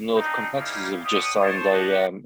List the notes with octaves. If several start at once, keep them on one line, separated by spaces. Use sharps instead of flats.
A#3 C4 D4 D#4
G3 A#3 C#4 D#4 E4 F5
D4 G4 C5 F#5 D#6
C5 C#5 A5
G4 D#5 F#5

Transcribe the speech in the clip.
North competitors have just signed a, um,